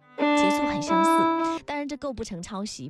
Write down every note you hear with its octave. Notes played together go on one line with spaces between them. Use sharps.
D4
E4